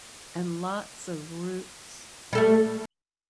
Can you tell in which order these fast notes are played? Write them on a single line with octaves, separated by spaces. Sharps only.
G3 A4 A3